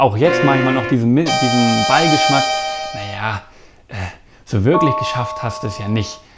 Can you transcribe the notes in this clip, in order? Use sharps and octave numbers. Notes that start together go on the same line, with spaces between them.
B2 D4 F4 F#4 C5
D#5 G5
D#5 A5 C#6